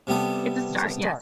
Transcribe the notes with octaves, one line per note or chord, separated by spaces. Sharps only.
C3 G3 B3 A4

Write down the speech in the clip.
It's a start. It's a start.